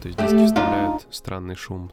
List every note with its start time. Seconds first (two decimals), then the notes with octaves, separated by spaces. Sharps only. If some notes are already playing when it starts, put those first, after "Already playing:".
0.18 A3 G4
0.56 D4 D#4 F4